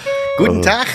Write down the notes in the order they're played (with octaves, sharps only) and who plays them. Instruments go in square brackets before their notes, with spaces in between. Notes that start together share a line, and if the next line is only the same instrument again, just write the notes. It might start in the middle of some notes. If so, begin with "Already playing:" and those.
[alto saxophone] C#5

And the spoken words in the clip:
Guten Oh, Tag.